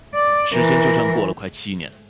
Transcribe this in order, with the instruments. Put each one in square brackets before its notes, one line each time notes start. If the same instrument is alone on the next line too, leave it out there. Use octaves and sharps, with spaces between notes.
[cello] D5
E3 A#4